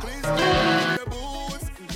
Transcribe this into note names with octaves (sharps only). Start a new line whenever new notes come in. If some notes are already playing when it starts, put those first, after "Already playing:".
D#3
E4 F#4 C5
D#3 F#3
E3